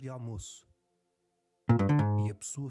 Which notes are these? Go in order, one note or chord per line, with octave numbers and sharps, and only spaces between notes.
A#2
G2
D3
G#2